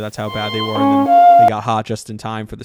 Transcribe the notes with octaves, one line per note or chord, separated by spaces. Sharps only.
C6
C#4
F5